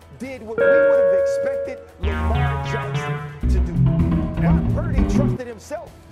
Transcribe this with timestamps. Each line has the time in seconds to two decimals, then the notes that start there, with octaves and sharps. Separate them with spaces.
0.58 A#4 C#5
2.03 D#2
2.35 C#3
2.65 C#3
2.94 D3
3.43 B1
3.57 F3
3.74 C3
3.86 E3
3.99 E2
4.11 D#4
4.37 E3
4.50 D#2
4.65 A#1
4.84 B2
4.98 G2
5.15 B2